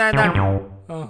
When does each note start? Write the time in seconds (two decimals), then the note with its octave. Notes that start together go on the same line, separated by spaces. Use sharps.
0.13 C#3
0.24 F3
0.35 G2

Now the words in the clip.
ඇදන්ගේ